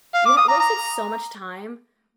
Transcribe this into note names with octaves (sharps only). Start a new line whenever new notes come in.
F5
D6
D#6
A#5
A#5